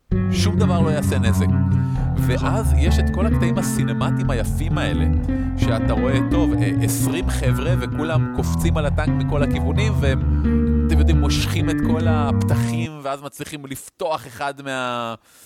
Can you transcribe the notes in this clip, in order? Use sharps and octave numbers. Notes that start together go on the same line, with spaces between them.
G1 F#3
F#2 F3
C#3 F#3
C#3 G3
F#2
F#2
C3
C3
E1
C3
C3
D2
D2 A3
D2
A#3
C3 B3
A#3
C3 A3
C3
C3
F1
F1
D3
D#2 B3
F1
C4
F1
A#2 C4
C4
B1
B3
A#2
C#4
B1 D4
A#2
C#4
A#2
B2 C4
B1
B2
B2
B2
B2
E2
F1
F1
C#3 C4
F1
B3
E2
C3
D2
D2
D2 A#3
D2
D2
D3
G1
D3
G1 A#3
B3
G2 A#3
G2
A#2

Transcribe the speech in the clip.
שום דבר לא יעשה נזק. ואז יש את כל הקטעים הסינמטיים היפים האלה, שאתה רואה, טוב, אה, 20 חבר'ה וכולם קופצים על הטנק מכל הכיוונים, והם, אתם יודעים, מושכים את כל הפתחים, ואז מצליחים לפתוח אחד מה...